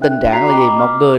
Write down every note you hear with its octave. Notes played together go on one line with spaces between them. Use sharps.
D4 E5 G5 F#6
F#4 A#5 F#6 B6 C7 F7
D#5 G5 A#5 B5 D6
D6 F6